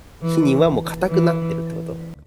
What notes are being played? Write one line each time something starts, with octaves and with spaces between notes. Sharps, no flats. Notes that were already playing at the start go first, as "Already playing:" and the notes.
E3
E3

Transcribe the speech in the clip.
日にはもう硬くなってるってこと？